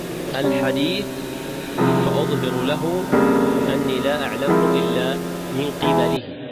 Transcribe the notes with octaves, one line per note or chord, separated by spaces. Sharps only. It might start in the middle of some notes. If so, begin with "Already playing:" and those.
Already playing: F3
C3 G3 C#4
C2 C3 F3 G#3 C4
F2 C#3 G3 A#3
F3 G#3 C4 E4 A#4
E2 E3 G#3 E4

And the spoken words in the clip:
الحديث فأظهر له أني لا أعلمه إلا من قبله.